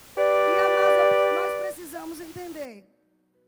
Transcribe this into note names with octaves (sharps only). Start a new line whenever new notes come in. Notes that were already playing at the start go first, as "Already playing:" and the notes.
G4 B4 D5